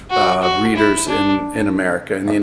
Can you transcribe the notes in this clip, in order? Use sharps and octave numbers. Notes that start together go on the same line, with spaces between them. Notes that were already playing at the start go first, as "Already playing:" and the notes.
F#4
F#4
E4
D4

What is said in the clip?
uh, readers in in America in the Okay.